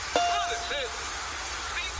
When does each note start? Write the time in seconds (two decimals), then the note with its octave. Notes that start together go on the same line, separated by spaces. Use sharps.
0.16 F5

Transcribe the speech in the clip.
Puede ser. Sí,